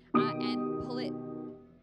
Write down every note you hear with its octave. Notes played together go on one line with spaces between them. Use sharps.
B2 D#3 G4 D#6 D7